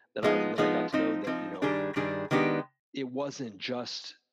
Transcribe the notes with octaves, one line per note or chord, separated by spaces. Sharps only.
F3 G#3 B3 D#4
F3 G#3 B3 D#4
F3 C4 D#4
F3 C4 D#4
G2 D#3 G3 D4 G#4
G2 D#3 G3 D4 G#4
D#3 G#3 B3 D4 G4